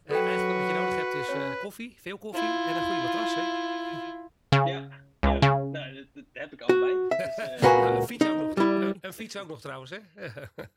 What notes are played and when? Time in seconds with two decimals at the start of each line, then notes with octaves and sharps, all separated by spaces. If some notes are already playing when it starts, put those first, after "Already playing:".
0.11 F#3 F#4 A4 B4 G5
1.29 C#4 C#5
2.34 E4 F4
4.52 C#3
5.23 C#2
5.42 C#3
6.69 F#4
7.11 E5
7.62 C#2 A#2 A#3 F#4 B4 G#5
8.21 D#4
8.57 G3 E4